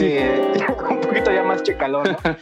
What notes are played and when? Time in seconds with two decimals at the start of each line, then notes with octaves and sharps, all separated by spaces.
0.14 A2 F#3 G#3 C4 D4 G4
0.79 D#3 C4 D#4 F4 A#4 B4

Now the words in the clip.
que un poquito ya más checalón, ¿no?